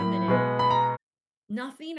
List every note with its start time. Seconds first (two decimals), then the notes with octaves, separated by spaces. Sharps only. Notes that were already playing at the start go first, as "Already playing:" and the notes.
Already playing: A2 F#3 A#3 B5
0.28 B2 G#3 B3
0.59 B5
0.70 A#5